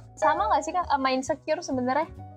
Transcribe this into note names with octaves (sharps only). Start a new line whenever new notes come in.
D#5 G#5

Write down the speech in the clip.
sama nggak sih kak sama insecure sebenarnya?